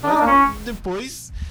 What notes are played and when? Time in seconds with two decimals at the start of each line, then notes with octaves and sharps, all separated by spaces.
0.03 D4
0.09 D#4
0.15 D4
0.21 A#3
0.27 C#4